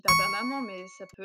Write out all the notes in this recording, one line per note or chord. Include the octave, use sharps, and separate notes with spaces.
C#6